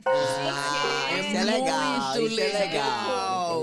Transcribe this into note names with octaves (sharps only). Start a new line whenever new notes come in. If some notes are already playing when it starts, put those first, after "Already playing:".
C5 G5 A#5 C6
G4 A#4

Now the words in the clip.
Ah, é isso é legal. muito Isso é legal.